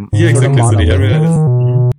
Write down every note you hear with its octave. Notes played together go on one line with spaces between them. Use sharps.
G#2
A#2
B2
C#3
A#2
G#2
E2
F#2
G#2
D#3
E3
D#3
B2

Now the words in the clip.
Yeah, sort exactly. of So the area is, hmm